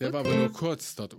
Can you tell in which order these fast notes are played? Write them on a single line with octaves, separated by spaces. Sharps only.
C5 A#4 A4 A3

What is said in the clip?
Der war aber nur kurz dort.